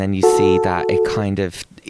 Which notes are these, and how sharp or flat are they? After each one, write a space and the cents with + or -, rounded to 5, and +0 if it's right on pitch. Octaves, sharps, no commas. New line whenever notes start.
F#4 -15 A4 +0